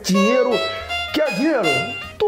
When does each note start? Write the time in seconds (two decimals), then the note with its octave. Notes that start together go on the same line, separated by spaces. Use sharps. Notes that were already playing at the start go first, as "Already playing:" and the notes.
0.15 C#5
0.52 E5
0.89 F5
1.26 G#5
1.64 F5